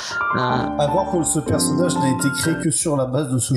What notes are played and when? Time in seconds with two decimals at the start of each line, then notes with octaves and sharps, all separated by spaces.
0.11 F6
0.21 D6
0.30 C6
0.40 A5
0.50 D2 D3 A3 D4 G5
0.88 A5
0.98 G5
1.46 G2 F3 C4
1.96 A5
2.19 F6
2.43 C3 F3 D4 G6